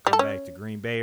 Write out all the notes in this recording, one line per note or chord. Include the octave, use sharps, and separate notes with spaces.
G3
A4
C#4